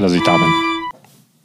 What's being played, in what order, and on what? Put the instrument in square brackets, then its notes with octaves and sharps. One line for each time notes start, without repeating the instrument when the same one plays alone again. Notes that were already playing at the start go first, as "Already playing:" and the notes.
[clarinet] E4 [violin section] B5 [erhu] D6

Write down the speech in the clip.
dass ich da bin.